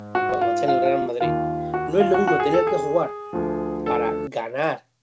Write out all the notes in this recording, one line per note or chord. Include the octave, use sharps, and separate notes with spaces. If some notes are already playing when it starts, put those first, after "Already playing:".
Already playing: G#2
F#4
F4
F4
F4
D#2 D#3 F4
F#4
F4
F#4
F#4
G#4
A4
G#4
D2 D3 F3
A4